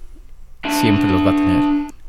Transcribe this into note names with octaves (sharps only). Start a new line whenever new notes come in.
D4 E5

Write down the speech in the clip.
siempre los va a tener.